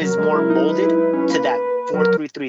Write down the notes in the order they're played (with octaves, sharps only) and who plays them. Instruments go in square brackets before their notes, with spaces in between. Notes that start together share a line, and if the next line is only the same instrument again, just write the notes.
[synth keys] F#3 [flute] A#4
[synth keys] G#3
E4
D#4
[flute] B4
[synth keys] E4
D#4
C#4
[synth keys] A#3 [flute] B4
[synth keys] F#3 [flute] A#4